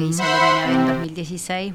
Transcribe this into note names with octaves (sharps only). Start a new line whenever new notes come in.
C5 E5 F#5 B5 C6
C3 C4